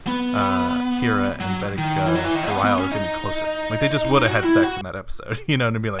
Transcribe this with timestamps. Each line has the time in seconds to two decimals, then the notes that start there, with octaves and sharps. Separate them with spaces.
0.07 B3
1.40 F#3
1.78 D#3
2.06 E3
2.15 F#3
2.24 E3
2.35 D#3
2.49 B3
2.64 B3
2.78 C#4
2.92 D#4
4.05 D#4
4.25 F#4
4.44 E4
4.62 F#4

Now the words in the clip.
uh, Kira and Vedek uh, Bareil were getting closer. Like they just would have had sex in that episode, you know, and be like,